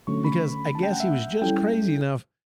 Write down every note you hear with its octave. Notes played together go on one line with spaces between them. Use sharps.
D3 F#3 A3 C#4 C#6
B5
A5
G5
F#5
E5
G3 C#4 E4 A4 G5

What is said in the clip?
because I guess he was just crazy enough